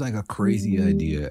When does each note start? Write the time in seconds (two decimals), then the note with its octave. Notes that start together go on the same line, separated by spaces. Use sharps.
0.41 G3
0.72 G3